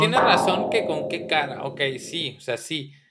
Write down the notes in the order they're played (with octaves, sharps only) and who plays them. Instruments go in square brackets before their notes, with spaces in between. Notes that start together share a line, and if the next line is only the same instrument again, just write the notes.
[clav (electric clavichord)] A1 F2 G#2 C3 F#3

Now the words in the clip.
tiene razón que con qué cara, ok, sí, o sea, sí,